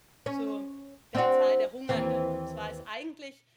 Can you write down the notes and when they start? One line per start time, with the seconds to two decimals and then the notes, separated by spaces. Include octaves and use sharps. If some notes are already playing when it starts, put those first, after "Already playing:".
0.26 C#4
1.15 C4 D4 F#4
1.89 D#2 E3 C4